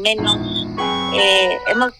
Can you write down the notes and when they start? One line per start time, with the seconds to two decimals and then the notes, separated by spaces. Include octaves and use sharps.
0.18 A#1 E2 G#2 B2
0.78 F#2 C4 G#4 B4 G5 G#5 C#6
1.18 B4 F#5 A#5 D7
1.66 F#5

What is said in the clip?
menos. Eh, hemos